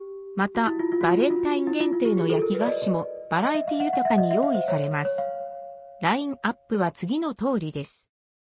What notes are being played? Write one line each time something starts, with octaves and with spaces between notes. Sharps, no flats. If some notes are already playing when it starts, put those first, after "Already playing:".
Already playing: G4
F#4
E4
F4
F4
F#4
F4
F#4
F4
E4
F4
F4
G4
G#4
A4
A#4
B4
D5
D#5
D#5
E5
F5
F#5
F#5
E5
D#5
E5
F5
C5
C#5
C#5
F5